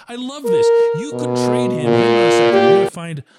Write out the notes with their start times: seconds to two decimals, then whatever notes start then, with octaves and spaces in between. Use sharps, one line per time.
0.45 A#4
1.12 B2
1.84 A#2
2.53 G4